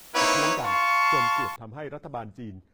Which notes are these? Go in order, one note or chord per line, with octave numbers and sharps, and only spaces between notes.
A#3 C4 D#4 E4 B4 C#5
F5 A5 C6 C#6